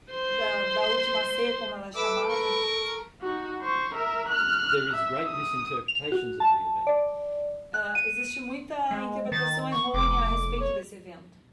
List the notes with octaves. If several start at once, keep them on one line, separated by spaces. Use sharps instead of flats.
C5 C6
A4 B4 E5 D6 E6 D7
A#4 C#6
D#4 F#4
C5 C#6
A#4 E5
F6 F#6
E5
D#6
F7
F#4
A5
D5
F#6
D#7
G#3
D#3 A6
C#6
F1 D6
C#5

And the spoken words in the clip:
da, da última ceia, como ela é chamada, there is great misinterpretations of the event. ah, existe muita interpretação errônea a respeito desse evento.